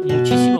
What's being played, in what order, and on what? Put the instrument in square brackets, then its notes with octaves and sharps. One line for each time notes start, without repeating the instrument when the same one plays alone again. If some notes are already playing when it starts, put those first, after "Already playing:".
Already playing: [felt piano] F#4
[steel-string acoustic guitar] B2
B3